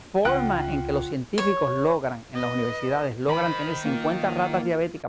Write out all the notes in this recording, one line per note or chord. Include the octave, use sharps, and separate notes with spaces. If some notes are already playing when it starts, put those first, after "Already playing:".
C#2 F4 F#5 G5 F#6
C#5
B4 D#5
D#3 C5 B5
A#3 F4